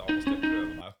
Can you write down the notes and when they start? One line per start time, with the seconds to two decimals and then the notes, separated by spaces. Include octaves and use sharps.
0.09 D#4
0.27 C#4
0.43 D#4